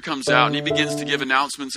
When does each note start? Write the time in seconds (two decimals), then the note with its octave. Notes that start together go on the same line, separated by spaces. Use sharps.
0.27 D3 D5
0.70 D3 E5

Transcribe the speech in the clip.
comes out and he begins to give announcements